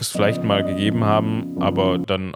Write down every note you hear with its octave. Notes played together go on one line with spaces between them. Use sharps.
C#3 F3 B3 D#5
D#5
C#3 F3 B3
C#3 F3 B3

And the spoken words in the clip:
es vielleicht mal gegeben haben, aber dann